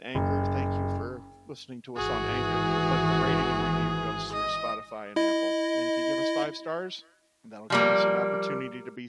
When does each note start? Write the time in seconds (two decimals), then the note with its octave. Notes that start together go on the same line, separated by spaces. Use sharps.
0.15 F#1
1.97 G#1 E3 F#4 G#4
4.33 D#5
5.16 E4 D#5
7.70 F3 G3 A#3